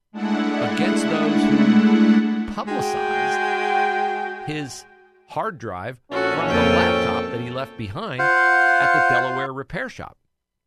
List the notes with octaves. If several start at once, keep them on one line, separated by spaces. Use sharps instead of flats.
G#3 A3 D4 E4 F#5
G#3 F#4 G5
A#1 C#4 F#4 A4
F2 A#3 A4 G5
F4 C5 F5 F#5